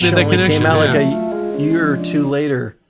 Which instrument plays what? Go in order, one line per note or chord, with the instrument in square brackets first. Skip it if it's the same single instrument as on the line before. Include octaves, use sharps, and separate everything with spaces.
[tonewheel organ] G#2 [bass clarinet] B3
[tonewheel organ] G#3
G#2
F3
[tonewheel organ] F#3 [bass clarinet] A3
[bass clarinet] A3 [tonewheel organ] F4
[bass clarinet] G#3 [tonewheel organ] G#4
[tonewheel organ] C#4
F3
D4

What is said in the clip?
that made that connection. came out yeah. like a year or two later